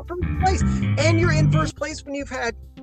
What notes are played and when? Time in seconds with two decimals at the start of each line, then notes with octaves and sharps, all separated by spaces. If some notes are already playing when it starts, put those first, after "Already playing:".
0.22 D2
0.40 D#2
0.60 C2
0.82 G#2
1.00 G#2
1.22 G1
1.52 D#3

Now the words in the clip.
in first place, and you're in first place when you've had,